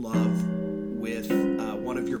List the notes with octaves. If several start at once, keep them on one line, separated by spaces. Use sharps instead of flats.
F3 G#3 D#4 G4 C#5
G3 C#4 F4 C5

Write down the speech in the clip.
love with uh, one of your